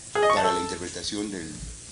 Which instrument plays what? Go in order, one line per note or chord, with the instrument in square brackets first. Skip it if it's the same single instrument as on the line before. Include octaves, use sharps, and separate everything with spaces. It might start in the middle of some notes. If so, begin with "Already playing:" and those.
[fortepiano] G#4
D#5
C#6
A5
A4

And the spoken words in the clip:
para la interpretación del,